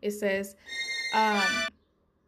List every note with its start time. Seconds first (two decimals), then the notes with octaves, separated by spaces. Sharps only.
0.69 A#6 C7
1.35 E5 D6 F#6 A6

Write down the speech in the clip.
It says, um,